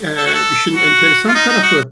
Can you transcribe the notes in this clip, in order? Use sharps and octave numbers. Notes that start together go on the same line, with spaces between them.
A4
F#4
A4
F#4
F4
D#4
D#4
F#4